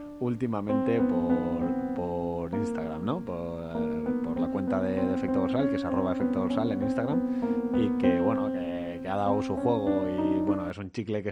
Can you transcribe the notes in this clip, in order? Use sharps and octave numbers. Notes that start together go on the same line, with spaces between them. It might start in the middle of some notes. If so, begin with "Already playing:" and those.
Already playing: D4
C4
B3
B3
C4
A#3
A#3
B3
C4
B3
C4
C4
C#4
C4
B3
C#4
C4
B3
A#3
B3
C4
C4
C#4
D4
D#4
D4